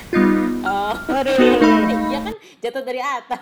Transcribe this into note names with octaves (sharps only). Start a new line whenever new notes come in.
G3 B3 D#4 F4
F6
B3 D#4 F#4 A4 B4 C5
A3 D#4 F5 B5